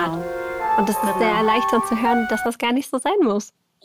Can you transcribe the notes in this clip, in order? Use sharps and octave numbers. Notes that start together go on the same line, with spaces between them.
F4 F#4 A#4 C5 F5
A#3 G#4 A4 A5
G3 C5 C#5 D#5 A5
G4 A5 C#6
G4
F#5